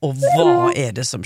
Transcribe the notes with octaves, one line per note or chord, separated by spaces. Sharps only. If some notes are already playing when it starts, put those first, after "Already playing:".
C#5
F5
B4
F4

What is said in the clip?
og hva er det som